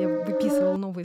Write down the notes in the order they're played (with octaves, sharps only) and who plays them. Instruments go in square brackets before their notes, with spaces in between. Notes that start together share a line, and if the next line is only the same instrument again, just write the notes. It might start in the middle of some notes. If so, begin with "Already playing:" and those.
Already playing: [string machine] D#4 [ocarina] C5
[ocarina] B4
[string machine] D4 [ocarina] C5
[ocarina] C#5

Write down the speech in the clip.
я выписывала новые